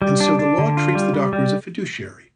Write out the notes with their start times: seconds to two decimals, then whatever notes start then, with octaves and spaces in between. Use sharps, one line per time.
0.02 G3
0.20 D4
0.39 D4
0.58 D3
0.77 F4
0.95 G3
1.14 G3
1.33 G3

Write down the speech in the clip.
And so the law treats the doctor as a fiduciary.